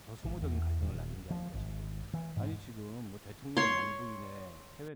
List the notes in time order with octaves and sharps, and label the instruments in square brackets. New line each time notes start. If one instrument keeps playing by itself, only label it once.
[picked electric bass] G#1
E2
D#1
F3
G#1
E3
G#2
[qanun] C#5 C6